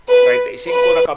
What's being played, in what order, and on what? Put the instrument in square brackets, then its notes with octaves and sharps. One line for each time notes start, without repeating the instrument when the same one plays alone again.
[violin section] B4
B4